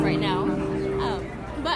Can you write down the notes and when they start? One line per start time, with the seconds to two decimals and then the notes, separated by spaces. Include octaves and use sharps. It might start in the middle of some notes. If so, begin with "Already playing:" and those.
Already playing: C3 D#3 G3
0.44 C3 D#3 G3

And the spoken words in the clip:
right now. Um, but